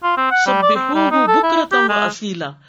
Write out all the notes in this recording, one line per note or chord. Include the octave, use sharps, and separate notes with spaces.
F4
C4
F#5
G3
D5
C4
G3
D#4
A4
E4
G4
G#3